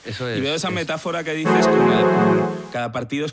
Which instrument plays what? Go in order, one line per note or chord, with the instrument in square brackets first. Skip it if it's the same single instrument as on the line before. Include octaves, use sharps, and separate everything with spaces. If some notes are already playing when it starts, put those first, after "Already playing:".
[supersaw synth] E3 F#3 A3 F#4 G#4 C5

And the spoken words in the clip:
Eso es, y veo esa es- metáfora que dices con el con cada partido es